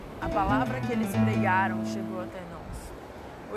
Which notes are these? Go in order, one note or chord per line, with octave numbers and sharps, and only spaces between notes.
E4
D#3 D#4
C3 C4
B2 B3
B3
A3
G3
A2 A3
A2 A3